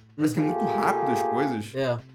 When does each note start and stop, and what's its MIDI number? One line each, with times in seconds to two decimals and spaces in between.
0.37 1.57 57
0.37 1.57 58
0.37 1.57 65
0.37 1.57 67
0.37 1.57 68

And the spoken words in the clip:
Parece que é Uhum. muito rápido as coisas. É,